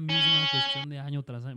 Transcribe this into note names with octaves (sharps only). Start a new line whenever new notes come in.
C#4